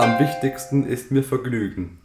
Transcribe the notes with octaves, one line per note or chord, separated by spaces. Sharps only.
C5 F5 G5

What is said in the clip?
am wichtigsten ist mir Vergnügen.